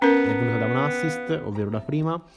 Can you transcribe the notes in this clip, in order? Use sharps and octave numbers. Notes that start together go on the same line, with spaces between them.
B3 C#4 A#4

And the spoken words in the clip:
è venuta da un assist, ovvero la prima,